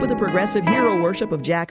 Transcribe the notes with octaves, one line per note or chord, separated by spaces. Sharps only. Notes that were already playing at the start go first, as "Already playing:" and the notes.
Already playing: D#3 E3 F#3 G#3 C#4
G#3 G#4
E4